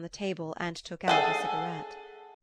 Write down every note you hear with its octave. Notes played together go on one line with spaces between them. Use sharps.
G#4 A4 F#5